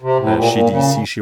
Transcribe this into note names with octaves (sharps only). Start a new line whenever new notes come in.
C3
A2
A#2
A#2
C#3